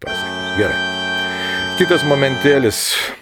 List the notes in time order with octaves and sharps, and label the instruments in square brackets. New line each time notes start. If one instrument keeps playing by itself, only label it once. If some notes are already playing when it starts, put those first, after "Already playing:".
[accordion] F#2 A3 G5 G6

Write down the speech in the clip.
pasiekmes. Gerai. Kitas momentėlis